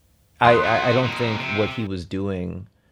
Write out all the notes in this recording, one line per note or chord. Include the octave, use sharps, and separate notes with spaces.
E2 C6 D#6 F#6
A3 F#4
F2 A#3
C3